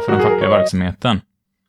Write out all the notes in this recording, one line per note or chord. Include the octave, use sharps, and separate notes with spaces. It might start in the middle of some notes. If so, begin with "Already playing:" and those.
Already playing: A#4
F#3 F#4
G#4
A#4
C#5
D#5